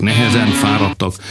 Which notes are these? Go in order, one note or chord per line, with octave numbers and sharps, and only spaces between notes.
D3
B2
C#3
C#3
D3